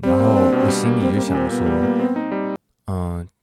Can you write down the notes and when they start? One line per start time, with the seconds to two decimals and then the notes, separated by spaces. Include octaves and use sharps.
0.03 G3 C4
0.19 A#3
0.37 D4
0.52 B2
0.68 G3
0.85 A#3
1.01 G3 C4
1.14 C4
1.18 A#3
1.27 C#4
1.35 A#2 C4
1.50 A#2 B3
1.66 G3
1.83 A#3
2.00 C4
2.16 D#4
2.32 G3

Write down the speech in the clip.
然后我心里就想说，嗯。